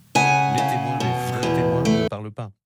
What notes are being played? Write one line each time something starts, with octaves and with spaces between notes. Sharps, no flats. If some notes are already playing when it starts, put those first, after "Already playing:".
C#3 F#5 G#5
C#3
B2
E2
A3